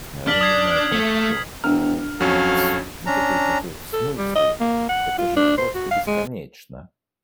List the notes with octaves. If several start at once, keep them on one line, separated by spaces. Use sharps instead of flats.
D4 F6 B6 F#7
D#6 G#6 C7
A3
E1 D4 A#4 A#5 F6
F2 F#3 C#4 A4 C#5 F5
C#4 D4 A#5
A4
G3
D#5
A#3
F#5
F4
D4
C5
F#4
F5
G#3